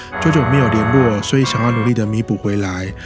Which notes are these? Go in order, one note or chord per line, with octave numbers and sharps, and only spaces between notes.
E2 G2 F#3 G#4 F#5
G3 A#3 C5 C#6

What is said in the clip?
久久没有联络，所以想要努力的弥补回来。